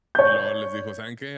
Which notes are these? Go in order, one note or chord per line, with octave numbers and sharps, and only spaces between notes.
C#5 G6